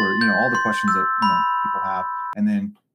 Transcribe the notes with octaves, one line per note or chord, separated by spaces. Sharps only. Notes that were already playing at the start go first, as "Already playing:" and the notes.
Already playing: C6 A6
G6
C6
E6
B5